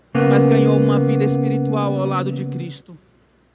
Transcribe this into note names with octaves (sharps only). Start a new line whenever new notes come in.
C#3 A#3 B3